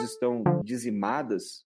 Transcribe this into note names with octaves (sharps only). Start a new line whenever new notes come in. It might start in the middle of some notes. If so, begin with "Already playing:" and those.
Already playing: A4
D3 F3